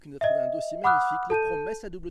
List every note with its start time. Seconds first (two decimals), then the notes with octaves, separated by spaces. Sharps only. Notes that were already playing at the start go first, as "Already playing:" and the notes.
0.21 D#5 E5
0.84 F#5 B5 D6 D#6 F6 F#6
1.30 A4 A5 G6 D#7